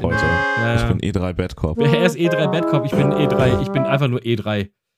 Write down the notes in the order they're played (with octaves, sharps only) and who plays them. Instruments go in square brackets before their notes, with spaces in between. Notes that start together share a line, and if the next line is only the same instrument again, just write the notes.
[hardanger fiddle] C#4 G#4 [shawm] C5
[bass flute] A#3
[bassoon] G#3 [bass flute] C5
[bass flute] F#3
E4
[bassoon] D2 [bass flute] G3
[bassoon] E4